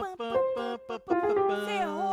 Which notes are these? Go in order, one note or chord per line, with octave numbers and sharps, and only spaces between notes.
C5
F4
G#4
G4